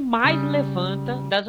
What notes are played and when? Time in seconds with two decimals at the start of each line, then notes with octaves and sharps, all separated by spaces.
0.24 C#3 G3